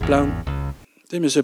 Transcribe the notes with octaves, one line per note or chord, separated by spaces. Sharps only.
G#1 E2
C#2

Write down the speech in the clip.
Plante. Tu sais, M.